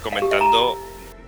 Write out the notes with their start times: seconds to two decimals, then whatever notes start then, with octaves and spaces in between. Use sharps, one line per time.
0.13 F5
0.22 G4
0.31 E5
0.41 A#5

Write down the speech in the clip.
comentando